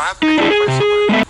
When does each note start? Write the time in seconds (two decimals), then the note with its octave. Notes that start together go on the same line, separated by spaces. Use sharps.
0.23 D#4
0.38 D4 E4 G#4
0.50 G#4
0.68 C3
0.80 G#4
1.09 G#3 A3 B3 E5